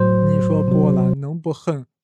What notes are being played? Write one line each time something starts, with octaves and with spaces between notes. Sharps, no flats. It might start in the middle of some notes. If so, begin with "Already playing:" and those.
Already playing: A2 F#3 C5
C3 F#3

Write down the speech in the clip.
你说波兰能不恨